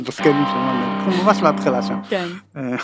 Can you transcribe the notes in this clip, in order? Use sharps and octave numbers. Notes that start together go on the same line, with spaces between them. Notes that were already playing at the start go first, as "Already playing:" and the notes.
G2 C4